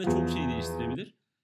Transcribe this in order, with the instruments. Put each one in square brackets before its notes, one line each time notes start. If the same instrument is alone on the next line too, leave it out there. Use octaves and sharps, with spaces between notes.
[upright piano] E2 F3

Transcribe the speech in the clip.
de çok şey değiştirebilir.